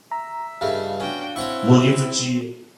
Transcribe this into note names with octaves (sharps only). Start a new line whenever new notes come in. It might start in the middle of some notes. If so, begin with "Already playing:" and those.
E5 A#5
C#2 G2 A3 F5
B3 C#4 D4 F#4 G5
C4 C#4 E4 F#5 C#6